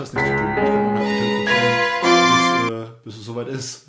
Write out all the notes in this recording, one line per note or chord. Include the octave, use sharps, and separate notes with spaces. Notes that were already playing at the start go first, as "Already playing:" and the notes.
C#2 B6
G#3 C#4
B4 A#5
F4 B4 G#6 F7
F3 C4 F4 C6 D6 A6